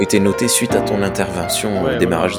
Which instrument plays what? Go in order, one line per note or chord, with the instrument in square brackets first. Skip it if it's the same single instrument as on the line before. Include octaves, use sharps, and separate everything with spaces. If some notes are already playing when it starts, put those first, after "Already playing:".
Already playing: [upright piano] D2 [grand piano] A#4
[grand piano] A#4
C5
A#4
C5
[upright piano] C2 A#2 G3 D4 F4 [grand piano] D5
[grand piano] F5
E5
E5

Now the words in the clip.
été notés suite à ton intervention Ouais, au démarrage